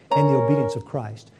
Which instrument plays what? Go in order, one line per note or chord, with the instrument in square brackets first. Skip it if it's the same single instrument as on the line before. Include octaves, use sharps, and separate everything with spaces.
[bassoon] C#4 [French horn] A#4 [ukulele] A#5